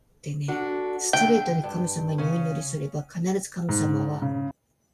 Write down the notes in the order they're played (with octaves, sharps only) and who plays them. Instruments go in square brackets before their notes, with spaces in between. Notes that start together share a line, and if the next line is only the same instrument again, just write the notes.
[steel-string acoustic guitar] D4 F#4 A4
[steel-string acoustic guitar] D3 [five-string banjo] G5
[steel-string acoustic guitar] G2
C#3 C#4
[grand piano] G#2
C#3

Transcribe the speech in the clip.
てね、ストレートに神様にお祈りすれば必ず神様は